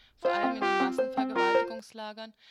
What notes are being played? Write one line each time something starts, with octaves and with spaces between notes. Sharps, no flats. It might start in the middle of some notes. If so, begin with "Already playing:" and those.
F4 C5
C4
F4 G4
C4
C5
C4
F4 A#4
C5